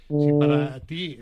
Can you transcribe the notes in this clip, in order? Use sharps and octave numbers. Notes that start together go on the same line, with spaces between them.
D3